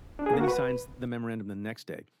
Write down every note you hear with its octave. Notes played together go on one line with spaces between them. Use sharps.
D4
G#4
A#3
F#4
B4